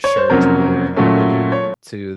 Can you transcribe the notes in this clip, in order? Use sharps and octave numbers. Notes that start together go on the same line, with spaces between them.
C#5
C5
F2 C3 F#3 A#3 C#4 A#4
A#2 F#3 A3 C#4
C#5